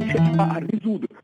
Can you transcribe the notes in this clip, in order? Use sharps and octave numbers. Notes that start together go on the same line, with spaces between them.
A3
D3
E3
A#3
D#4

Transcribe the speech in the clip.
ne cherche pas à résoudre